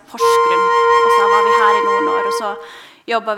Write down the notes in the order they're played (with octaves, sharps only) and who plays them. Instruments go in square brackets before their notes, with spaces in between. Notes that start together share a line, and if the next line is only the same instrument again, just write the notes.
[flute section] A#4 C6